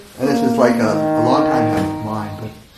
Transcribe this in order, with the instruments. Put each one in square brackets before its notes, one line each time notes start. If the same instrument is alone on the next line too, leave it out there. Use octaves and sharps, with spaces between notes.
[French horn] A#3
D#3